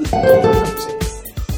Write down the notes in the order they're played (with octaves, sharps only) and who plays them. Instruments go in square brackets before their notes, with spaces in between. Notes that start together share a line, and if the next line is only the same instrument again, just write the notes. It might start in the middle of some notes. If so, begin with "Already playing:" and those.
[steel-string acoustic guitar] F#5
C5
F#5
A4